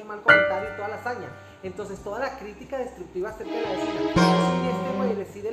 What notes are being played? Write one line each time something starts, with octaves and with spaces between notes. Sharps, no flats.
D5 F6 F#6 B6 C7
D#4 E4 G#4
F3 F#3 A#4 C5
G3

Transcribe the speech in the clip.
el mal comentario y toda la hazaña. Entonces toda la crítica destructiva acerca de la vecina. Entonces un día este güey decide